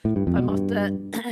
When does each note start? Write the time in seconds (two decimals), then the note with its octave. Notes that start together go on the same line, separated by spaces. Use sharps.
0.05 A2
0.16 G2
0.27 F2
0.38 B2
0.49 G2